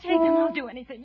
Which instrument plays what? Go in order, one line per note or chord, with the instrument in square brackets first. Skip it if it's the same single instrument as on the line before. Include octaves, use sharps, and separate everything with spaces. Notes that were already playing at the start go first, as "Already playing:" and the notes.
[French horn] E4